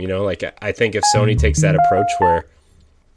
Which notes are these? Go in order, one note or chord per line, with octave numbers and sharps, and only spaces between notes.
G#5
A#2
D2
D#3
F5
F5
A5